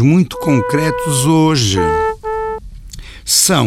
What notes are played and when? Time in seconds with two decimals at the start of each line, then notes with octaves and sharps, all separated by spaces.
0.34 B4
1.77 A4
2.25 A4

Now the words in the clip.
muito concretos hoje. São